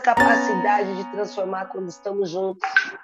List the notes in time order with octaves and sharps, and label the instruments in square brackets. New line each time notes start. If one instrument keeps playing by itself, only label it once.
[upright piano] B3 C#4 [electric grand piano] A#5 A6